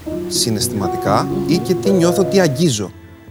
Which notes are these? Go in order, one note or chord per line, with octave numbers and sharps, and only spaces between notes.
D#4
F#3 F4
F#3
B2
F3 F#4
C#3 F#4
F3 F4
A#2 F#4
F4
A#2
B4
C#5
F3 D#5
F5
C#3 D#5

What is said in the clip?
συναισθηματικά ή και τι νιώθω, τι αγγίζω.